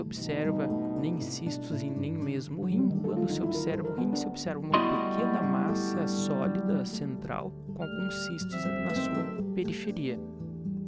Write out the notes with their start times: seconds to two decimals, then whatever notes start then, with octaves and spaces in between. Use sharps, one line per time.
0.14 F2 B2 D#4
2.63 F#3
2.78 G3
2.91 D#3
3.04 A4
3.17 F4
3.30 D#4
3.43 E4
3.55 A#4
3.67 C5
3.85 A#4
3.98 B3
4.13 D4
4.74 G3 B3 E4 F#4 D#5 C6
7.81 G3 F6
8.52 C4 E5
8.96 D#3 C4